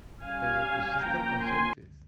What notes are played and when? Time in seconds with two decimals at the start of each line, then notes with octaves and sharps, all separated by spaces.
0.22 G3 C#4 F5 G#5
1.02 F3 A#3 C#4 G5 A#5
1.42 G#5 C6